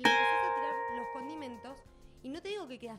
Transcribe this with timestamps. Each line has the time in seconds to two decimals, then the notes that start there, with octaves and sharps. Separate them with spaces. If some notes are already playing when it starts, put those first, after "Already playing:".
0.05 A#4 C5 G#5